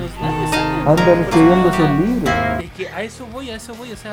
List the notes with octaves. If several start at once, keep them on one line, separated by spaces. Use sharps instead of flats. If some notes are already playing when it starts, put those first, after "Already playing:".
B2 D#3 A5
C3 D#3 D#4 D#5 F5
A#2 G#3 A#4 A#5
A2 F#3 A#3 F4 F#4
G4
D#2 G#2 A#3 C4 E4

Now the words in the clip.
Pues nadie sabe. Andan escribiendo digo, o sea, sus libros. Es que a eso voy, a eso voy, o sea.